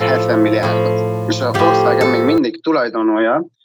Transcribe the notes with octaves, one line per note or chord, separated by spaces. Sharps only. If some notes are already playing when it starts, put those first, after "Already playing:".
Already playing: A2 F3 A4
A2 F3
A2 F3 G4
A4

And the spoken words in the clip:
70 milliárdot. És a Volkswagen még mindig tulajdonolja